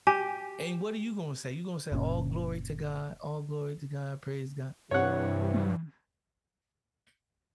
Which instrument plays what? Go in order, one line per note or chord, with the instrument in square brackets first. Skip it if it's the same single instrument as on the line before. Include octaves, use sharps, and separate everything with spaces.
[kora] G4 [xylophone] G#5
[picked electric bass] F#1 A#2 C#3 C#4
[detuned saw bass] G2 [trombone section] C3 E3 [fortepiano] C#5 F#5